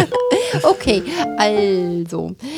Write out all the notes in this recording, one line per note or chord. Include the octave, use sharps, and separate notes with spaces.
B4 B5
F3
A3 D4 F5
G4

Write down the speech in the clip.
okay, also.